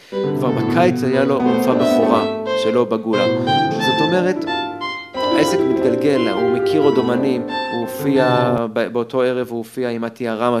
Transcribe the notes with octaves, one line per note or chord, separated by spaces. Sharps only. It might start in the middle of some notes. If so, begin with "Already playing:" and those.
G3 B4
D3
C3
B2 A4
A2
B2
B4
B3
A3 C5
B3
C4
D4
E5
B3
A3
A3 E5
C5
B2 C5
A2
B2
D3 G5
E3
F3
A3
C4 A5
E4
D4
E4
F4 A5
C6
C4 B5
D4
E4
F4
G4
E4
E4
C4
D4
E4 C6
F4
G4
F4
G4
F4
E4 B5
A3
B3
C4
D4
C4 A5
C4
D3
D3 A5
C3
B2
C3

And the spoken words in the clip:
וכבר בקיץ היה לו מופע בכורה שלו בגולה. זאת אומרת, העסק מתגלגל, הוא מכיר עוד אומנים, הוא הופיע, באותו ערב הוא הופיע עם עטיה רמה